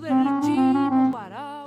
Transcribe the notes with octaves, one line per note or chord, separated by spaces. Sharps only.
C4
C#4
D4
C4
C#4
C4